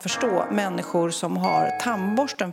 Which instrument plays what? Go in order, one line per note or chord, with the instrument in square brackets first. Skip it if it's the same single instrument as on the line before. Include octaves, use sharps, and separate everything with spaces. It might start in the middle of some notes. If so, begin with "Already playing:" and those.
[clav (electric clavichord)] A#3 C4 [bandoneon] C#4 D#4
[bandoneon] G#2 A4 G#5 [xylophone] F#5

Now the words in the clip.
förstå människor som har tandborsten